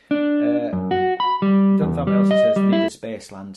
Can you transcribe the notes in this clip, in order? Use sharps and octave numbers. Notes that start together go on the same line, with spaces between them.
D4
F#2
F#4
B5
G3
E2
G3
D#5
G3
E4